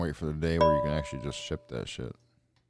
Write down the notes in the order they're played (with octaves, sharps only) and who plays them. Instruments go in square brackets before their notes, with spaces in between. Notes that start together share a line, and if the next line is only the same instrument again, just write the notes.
[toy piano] D5 B5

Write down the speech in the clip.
wait for the day where you can actually just ship that shit.